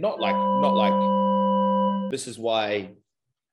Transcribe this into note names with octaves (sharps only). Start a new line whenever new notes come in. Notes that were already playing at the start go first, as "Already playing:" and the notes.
G3 C5 B5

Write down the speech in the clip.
Not like not like this is why